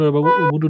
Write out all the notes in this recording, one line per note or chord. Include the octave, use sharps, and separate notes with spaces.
B4